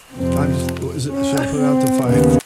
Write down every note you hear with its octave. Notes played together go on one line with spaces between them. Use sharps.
F2 C3 C4
C#4
C4
D#2 C#3 B3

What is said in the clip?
Time to. Is it, should I put out the fire?